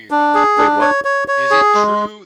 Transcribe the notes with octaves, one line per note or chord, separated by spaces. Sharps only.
D4
G#4
D4
C#5
C#5
C#5
G#4
G#3